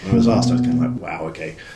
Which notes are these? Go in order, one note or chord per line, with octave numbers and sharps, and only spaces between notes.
B2 A#3
B3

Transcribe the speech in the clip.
When I was asked, I was kind of like, wow, okay,